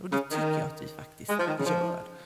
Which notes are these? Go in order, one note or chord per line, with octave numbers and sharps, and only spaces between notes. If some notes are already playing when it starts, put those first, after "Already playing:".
C#3
D#3
G#3
F3
D#3
C#3
F3